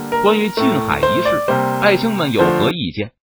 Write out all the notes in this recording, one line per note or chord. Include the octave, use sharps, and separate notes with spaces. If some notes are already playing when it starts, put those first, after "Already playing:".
Already playing: D3 G3 A#3
A#4
A2 A3
C5
D5
C3 G3 A#3 C5
D3 F3 A3 C5